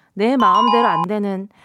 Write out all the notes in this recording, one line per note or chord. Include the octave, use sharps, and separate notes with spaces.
C6
B5
G#5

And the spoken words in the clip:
내 마음대로 안 되는